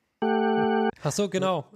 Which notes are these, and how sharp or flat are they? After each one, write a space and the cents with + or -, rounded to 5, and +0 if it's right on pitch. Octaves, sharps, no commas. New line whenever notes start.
A3 +15 G4 +15 F#5 +0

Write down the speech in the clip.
Ach so, genau.